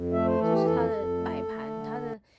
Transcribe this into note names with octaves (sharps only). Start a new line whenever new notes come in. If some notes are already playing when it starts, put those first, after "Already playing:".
Already playing: F2
A3 E5
C5
E3 A4
G4
F2 A4
F2
A3
A3
D3